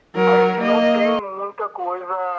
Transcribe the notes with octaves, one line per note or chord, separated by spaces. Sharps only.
F#3 A#4
A#3 D#5